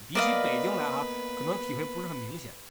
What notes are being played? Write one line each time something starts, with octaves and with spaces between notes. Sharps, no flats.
A#3 B3 A#4 B4 D5 D#5 F5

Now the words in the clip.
比起北京来啊，可能体会不是很明显。